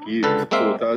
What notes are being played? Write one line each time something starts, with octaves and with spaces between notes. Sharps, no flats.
C#2 D3 A4 B4
G#3 A#3 C4 E5 F5